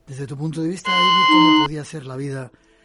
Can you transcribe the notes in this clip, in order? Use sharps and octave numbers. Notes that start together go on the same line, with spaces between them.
C6 F#6
D#4